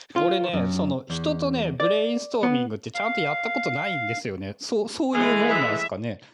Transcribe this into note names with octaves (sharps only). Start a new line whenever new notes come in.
F4
F#2
E2
D5
B3
F5
E3 G#3 A3 G#4
E5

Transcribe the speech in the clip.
俺ね、 その人とね、ブレインストーミングってちゃんとやったことないんですよね。そう、そういうもんなんですかね。